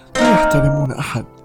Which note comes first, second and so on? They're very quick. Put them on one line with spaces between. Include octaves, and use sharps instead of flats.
C4 D#4 A#4 A#3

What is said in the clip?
لا يحترمون أحد.